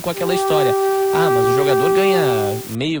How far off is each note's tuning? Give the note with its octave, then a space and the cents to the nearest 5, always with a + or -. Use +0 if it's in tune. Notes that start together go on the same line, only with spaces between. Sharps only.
G4 -15